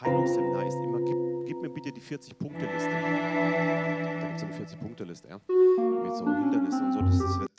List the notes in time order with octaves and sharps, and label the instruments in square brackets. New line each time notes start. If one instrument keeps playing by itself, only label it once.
[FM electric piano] C#3 C4 F4 B4 A#5
[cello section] E3 D4 E5
[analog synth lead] F#4
A#3
A#3
D4
C#4
C4
F#2
G4